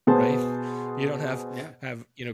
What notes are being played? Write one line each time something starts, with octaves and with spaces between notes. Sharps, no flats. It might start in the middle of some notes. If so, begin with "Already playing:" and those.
B2 B3 G#4 C5 A5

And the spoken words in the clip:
right? You don't have yeah. have you know